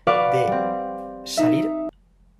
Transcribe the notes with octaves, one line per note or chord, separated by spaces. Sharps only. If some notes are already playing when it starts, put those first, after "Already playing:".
F#4 B4 D5 F5 C#6 D6
G3 C4
D#4 E5